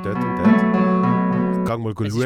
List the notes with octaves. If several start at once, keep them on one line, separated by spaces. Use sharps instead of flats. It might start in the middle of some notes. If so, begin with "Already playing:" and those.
Already playing: F#3
B2
F#3 A3
F#3
B2
B2